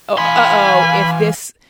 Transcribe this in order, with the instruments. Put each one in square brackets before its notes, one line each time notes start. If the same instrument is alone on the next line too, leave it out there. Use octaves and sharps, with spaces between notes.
[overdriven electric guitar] E3 C6 [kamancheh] F5 G#5 [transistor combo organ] B5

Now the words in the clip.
uh oh, if this,